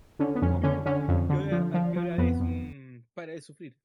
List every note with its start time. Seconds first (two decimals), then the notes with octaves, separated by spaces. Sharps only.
0.19 D3 C#4
0.35 B3
0.42 F2 C#4
0.63 D3 C#4
0.86 D3 C#4
1.08 F2
1.29 D3
1.52 F3
1.74 F3
1.96 F3
2.18 F2 B3
2.40 F2